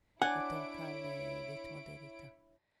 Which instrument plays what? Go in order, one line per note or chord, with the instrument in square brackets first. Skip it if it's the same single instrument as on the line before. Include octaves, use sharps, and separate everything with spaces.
[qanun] D4 [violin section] E4 C#5 D7 [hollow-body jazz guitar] F#5 [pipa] G#5